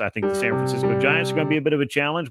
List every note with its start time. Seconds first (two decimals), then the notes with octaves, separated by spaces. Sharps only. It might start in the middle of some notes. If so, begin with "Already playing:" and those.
0.22 G3
0.52 C3
0.83 G3